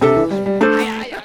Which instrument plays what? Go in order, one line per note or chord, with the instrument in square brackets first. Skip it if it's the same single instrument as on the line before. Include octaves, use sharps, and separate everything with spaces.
[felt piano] C3 [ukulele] D4 A4 E5
[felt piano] E3
G3
G3
[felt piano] A3 [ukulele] D4 A4 C5